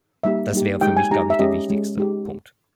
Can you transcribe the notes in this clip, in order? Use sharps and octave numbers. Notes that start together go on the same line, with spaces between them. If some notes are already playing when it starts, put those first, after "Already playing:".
G3 A#3 D#4 G4 E5
G3 A#3 D#4 G4
G#3 D#4 G4 G5
G#5
G#3 D#4 G4 A#5
E5
G#3 C#4 G4 D#5
G#3 C#4 G4
G#3 D#4 G4